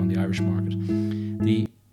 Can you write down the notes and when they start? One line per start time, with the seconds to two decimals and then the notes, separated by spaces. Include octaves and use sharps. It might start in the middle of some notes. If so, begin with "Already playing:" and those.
Already playing: G#2 F#3 E4
0.37 G#2 F#3 E4
0.89 G#2 G#3 E4
1.40 G#2 G#3 E4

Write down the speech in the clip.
on the Irish market. The